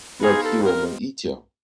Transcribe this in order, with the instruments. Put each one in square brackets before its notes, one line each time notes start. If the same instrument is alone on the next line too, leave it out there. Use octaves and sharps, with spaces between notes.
[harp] B3 D#4 G4 C5 F5 [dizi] G#4
[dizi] A4
A#4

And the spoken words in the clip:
要踢我们一脚。